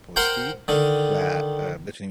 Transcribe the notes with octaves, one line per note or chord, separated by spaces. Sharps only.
A#4 C5 F#5 G5
D3 D#3